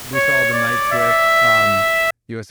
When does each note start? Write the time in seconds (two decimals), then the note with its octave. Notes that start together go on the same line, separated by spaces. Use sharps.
0.14 C#5
0.53 D5
0.92 E5